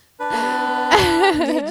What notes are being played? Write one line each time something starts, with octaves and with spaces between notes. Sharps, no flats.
D4 B4